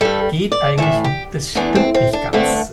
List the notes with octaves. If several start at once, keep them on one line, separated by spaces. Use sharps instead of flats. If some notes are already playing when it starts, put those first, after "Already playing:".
G2 G3 A4
D5
A2 E3 A3 E5
G4
E2 E3 A3 D4
C4
C4
D4
G2 D3 A3 C4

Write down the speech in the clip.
geht eigentlich, das stimmt nicht ganz.